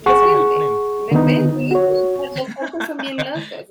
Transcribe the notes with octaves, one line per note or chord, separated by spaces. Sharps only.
G#4 F#5 C#6
D3 D#3 B3 D#4
F#4 C#5